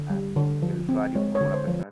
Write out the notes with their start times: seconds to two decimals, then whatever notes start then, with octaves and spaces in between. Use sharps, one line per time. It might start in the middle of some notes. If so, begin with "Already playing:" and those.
Already playing: D3
0.10 G3
0.36 D3
0.62 F3
0.89 C4
1.15 G#3 C#5
1.35 C#5
1.41 D3
1.54 C5
1.67 F3